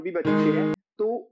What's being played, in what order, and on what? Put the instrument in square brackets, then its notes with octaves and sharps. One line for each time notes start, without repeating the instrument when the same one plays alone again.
[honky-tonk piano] D#3 G#3 D#4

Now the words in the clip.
भी बच्चे हैं तो